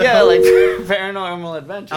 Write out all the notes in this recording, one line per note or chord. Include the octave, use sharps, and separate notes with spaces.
F#4 A#4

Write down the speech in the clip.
Yeah, like paranormal adventures.